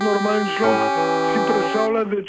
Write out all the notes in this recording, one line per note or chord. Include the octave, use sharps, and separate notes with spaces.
G4
A2 C#4
E3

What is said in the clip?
normalen človek si predstavlja, da